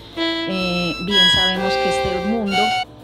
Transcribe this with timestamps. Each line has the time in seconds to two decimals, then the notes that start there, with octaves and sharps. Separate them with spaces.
0.17 E4
0.52 E6
1.11 B5 G#6
1.56 G4 C5
2.48 F#5 F6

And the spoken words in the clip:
Eh, bien sabemos que este mundo